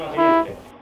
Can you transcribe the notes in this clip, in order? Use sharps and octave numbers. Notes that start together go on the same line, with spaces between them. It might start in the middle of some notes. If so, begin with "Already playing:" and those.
E4